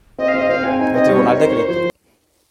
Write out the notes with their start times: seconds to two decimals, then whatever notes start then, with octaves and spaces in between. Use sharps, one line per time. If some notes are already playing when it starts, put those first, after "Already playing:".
0.18 C4 D#5
0.28 F5
0.34 C4 D#5
0.49 C4 F5
0.63 C4 G#5
0.79 D#4 G#5
0.93 C4 D#5
1.08 G3 C#5
1.23 D#4
1.38 A#4 C5
1.50 C#5
1.53 A#4 C5
1.68 F3 C5